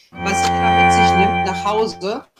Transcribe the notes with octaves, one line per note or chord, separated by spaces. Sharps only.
F2 G5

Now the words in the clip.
was jeder mit sich nimmt nach Hause.